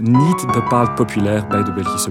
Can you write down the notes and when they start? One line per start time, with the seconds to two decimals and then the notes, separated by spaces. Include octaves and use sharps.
0.14 F#3 B5
0.26 B5
0.32 C#6
0.49 C#2 C#6
0.67 B5
0.83 C#2 D6
1.18 C#2
1.51 B3 E6
1.85 G#3 D6